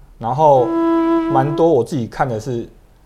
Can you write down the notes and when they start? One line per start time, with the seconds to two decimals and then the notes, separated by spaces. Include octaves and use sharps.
0.60 E4